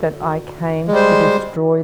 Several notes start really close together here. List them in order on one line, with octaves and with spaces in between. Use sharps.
G#3 G3 C5